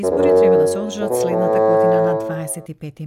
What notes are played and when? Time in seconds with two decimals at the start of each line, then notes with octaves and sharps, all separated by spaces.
0.03 F#2
0.11 E2
0.18 F#2
1.01 A2
1.10 B2
1.31 A2